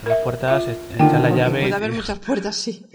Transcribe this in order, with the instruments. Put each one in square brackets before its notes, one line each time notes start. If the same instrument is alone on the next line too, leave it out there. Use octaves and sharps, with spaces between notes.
[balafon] A#4 E5
F4 E5
[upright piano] D3 D#3 [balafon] F4 G5